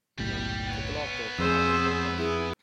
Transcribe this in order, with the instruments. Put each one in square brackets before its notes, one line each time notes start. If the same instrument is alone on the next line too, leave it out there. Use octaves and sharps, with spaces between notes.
[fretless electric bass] F#1 B1 A2 [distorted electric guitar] G3 G4
[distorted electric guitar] B3 C#5
[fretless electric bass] F2 [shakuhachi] G#4 [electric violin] C5 E6
[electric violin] E4 [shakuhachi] G#4